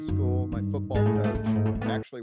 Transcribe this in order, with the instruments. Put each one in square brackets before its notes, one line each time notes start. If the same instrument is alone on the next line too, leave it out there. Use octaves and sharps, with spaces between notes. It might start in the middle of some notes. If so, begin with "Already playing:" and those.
Already playing: [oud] D#3
[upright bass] F#2
G2
[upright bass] G#2 [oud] G#3
[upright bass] A2
G#2
[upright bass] A2 [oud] A3
[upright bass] G#2
A2
G#2
A2
G#2
[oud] B3
[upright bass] A2